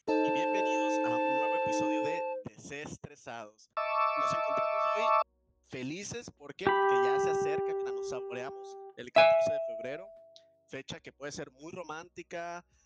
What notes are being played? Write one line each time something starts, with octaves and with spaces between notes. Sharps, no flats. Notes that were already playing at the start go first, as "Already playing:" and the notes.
D#4 A4 C5 A5
D#5 E5 A5 C#6 D6 E6
G4 B5
E5 G#5